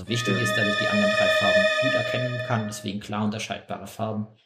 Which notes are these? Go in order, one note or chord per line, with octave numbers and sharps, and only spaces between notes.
D#5 A6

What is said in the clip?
Ja, Wichtig ja. ist, dass ich die anderen drei Farben gut erkennen kann, deswegen klar unterscheidbare Farben.